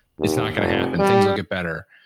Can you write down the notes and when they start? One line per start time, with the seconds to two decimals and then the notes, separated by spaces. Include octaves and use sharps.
0.20 D#2
0.56 F1
0.99 G3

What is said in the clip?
it's not going to happen. Things will get better.